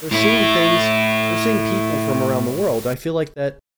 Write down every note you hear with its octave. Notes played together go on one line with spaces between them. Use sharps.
A2 E4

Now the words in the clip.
They're seeing things. They're seeing people from around the world. I feel like that